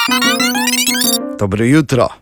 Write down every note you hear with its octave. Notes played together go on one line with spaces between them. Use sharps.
B3
A#3 C4
B3
B3
B3
A#3 C4
C4 D4